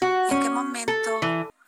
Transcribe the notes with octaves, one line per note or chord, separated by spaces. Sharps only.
F#4
C#4
A4
E3